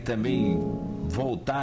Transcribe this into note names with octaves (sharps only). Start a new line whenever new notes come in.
F3
C#4
G#3
A3
A#3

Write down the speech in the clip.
também voltar